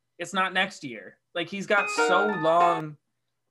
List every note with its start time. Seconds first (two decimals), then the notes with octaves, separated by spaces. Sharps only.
1.78 G#4 D#6
1.97 D#4 A#4 F5 F#5
2.28 A5 D#6
2.60 F#4 G#4 A4 C#5